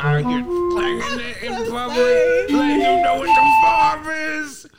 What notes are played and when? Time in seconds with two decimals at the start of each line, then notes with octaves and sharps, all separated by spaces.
0.02 D3
0.23 B3
0.46 F4
1.94 B4
2.48 D4
2.80 F5
3.27 A5